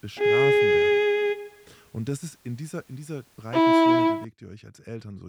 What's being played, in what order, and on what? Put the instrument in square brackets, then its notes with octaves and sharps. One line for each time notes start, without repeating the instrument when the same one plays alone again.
[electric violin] G#4
[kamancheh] E4